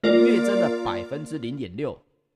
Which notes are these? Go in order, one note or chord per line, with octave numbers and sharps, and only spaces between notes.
A#3 F4 A#4 D5